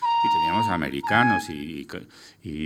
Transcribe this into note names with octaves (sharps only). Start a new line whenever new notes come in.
B5
A#5
A#5
G#5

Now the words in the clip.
y teníamos americanos y,